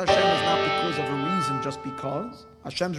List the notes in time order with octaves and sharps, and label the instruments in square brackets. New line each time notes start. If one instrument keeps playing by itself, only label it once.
[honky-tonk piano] G4 D5 D#5 [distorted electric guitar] A4 G5